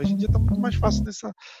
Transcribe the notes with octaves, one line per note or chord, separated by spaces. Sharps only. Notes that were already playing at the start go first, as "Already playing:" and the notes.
G3 G#3
B1 F#2 A2
G3 G#3
F1
C#2 G#3 B3